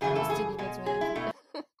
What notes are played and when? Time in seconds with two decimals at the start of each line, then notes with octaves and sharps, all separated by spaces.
0.01 F#2 C#3 E3 A3 G#4
0.15 A4
0.30 G#4
0.58 B2 G#3
0.86 G#4
1.01 E4
1.15 B2 A3